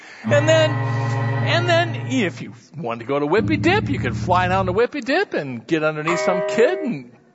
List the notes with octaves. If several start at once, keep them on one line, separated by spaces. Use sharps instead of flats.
A#2 C#3
D#1 F2 G#2 D4
G4 D#5 B5 C#6 D6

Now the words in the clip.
And then, and then if you wanted to go to Whippy Dip, you could fly down to Whippy Dip and get underneath some kid and